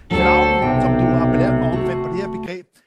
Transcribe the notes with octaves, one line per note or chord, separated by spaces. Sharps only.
D2 F#3 G4 A4 C5
B1 C3 G5
A3 F#4